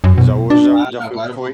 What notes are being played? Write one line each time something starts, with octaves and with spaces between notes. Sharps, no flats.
F#2
B2
D4